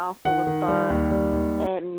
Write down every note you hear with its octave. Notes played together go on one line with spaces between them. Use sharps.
D#3 F#5
D#3
G3
D#2
G3
D#2